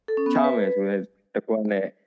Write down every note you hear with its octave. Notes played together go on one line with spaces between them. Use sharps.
A4
C#4
B3
E5
B4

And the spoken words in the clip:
ချမယ်ဆိုရဲတကွက်နဲ့